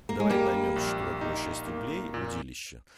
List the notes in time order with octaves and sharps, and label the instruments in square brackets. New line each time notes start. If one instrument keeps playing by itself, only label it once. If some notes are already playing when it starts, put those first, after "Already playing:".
[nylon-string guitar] A#3
G#3
[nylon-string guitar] G3 [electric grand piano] A#3
[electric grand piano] A#1
D#4
A#3
A#2